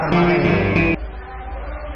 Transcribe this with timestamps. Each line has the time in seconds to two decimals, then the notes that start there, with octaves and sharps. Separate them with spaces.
0.12 F3
0.44 G2
0.75 E3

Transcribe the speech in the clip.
فرماتے ہیں